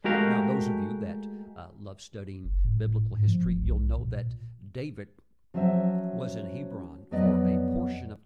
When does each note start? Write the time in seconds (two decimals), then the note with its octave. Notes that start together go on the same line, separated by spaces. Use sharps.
0.04 G#3 A3 F#4 G4 A#4 F5
2.45 F#1
2.65 A2
3.12 G#2
3.27 F3
3.45 E1
3.59 B1
3.98 A#2
5.54 F3 F#3 C#4 C5 E5
7.11 F2 F#3 B3 B4 D5 D#5